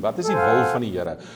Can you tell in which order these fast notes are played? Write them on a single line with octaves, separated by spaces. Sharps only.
A4 G#5 C5 F5 F#5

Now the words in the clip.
Wat is die wil van die Here?